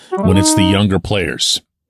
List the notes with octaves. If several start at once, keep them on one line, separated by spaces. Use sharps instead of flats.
F#4
G3
A3
G#4
D#4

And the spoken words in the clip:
when it's the younger players.